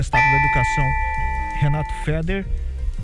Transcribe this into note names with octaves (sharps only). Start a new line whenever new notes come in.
A5 A6 B6 D7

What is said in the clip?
Estado da Educação, Renato Feder.